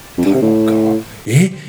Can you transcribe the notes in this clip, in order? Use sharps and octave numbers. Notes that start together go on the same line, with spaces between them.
F2
G2
C3
A2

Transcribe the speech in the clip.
たのか。え